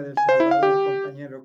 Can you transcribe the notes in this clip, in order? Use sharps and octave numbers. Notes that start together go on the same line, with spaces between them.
G#5
C5
E4
F5
G4